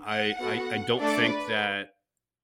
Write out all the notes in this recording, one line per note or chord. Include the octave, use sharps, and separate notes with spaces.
F#5
B3 F#4 A4 F#5
A3 D4 A4 D5
B4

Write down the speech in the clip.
I I, I don't think that